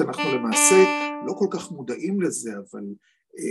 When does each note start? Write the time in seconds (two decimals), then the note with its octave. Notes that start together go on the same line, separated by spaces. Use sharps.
0.18 D4
0.52 D4